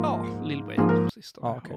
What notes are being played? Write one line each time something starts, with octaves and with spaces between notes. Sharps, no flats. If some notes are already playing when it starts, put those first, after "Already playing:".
Already playing: G#2 F3 A#3 F4 A#4
G#2 F3 A#3 G#4
A#4